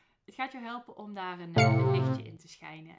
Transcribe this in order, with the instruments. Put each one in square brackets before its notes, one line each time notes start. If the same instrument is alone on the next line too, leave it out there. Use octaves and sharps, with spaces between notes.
[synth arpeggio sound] A2 F5 C#7 [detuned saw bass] C3